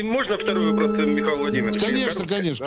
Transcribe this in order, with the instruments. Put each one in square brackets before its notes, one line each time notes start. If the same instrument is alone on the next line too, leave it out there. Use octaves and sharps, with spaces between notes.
[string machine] G#3 E6 [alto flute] A4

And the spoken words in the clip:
можно второй вопрос, Михаил Владимирович? Конечно, конечно,